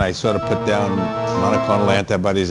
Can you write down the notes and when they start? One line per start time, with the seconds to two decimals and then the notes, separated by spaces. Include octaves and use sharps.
0.24 E4
0.42 A#2
0.61 A#2
0.79 A3
0.98 E4
1.16 A#2
1.35 C4
1.53 E4
1.71 A#2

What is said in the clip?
I sort of put down monoclonal antibodies